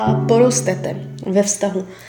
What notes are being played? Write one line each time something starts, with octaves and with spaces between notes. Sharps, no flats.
C#3 A3 F#4 G4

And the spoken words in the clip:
porostete ve vztahu.